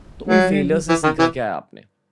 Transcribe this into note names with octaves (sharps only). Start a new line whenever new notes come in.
F#3
E3
D#3
E3